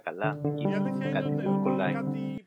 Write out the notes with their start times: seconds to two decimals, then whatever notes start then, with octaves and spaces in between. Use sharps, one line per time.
0.24 D3
0.45 D3
0.65 G3
0.85 C4
1.05 D3
1.26 D3
1.46 G3
1.67 C4
1.87 D3
2.07 D3